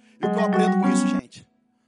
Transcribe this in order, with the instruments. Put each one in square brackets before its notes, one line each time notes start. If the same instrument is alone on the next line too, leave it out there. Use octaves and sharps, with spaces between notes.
[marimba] F#3 [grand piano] G#3
[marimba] G3
[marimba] F#3 [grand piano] F#4
[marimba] G3
[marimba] B3 [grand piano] C#4